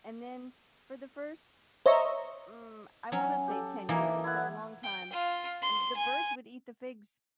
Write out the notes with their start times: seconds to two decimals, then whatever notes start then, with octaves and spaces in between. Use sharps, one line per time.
1.86 C5 C#5 D#5 E5 A#5 C#6
3.12 F#3 C#4
3.48 G4 A4
3.89 E3 A#3 D#5 E5 D6
4.24 E4 F#5
4.84 G5
5.13 F4
5.62 C6
5.97 G#5